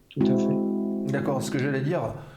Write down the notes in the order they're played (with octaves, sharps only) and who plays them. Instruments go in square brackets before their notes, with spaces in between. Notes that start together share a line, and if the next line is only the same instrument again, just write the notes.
[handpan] G#3 C4 E4 F#4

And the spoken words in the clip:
tout à fait. D'accord, ce que j'allais dire,